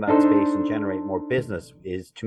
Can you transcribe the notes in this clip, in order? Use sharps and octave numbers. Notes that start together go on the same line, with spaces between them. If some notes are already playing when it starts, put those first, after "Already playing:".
D4 D#4 A4 C5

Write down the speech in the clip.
that space and generate more business is to